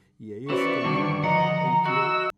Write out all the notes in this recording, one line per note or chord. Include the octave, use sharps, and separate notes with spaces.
E3 C#4 F#4 C5 D5 C#6
G2 D3 D#3
D3 D#3 F3 D#5 F#5 A#5
A#5
F#4 D#5 E6